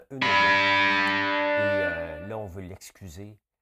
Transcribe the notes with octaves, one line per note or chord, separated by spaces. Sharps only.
D4 B5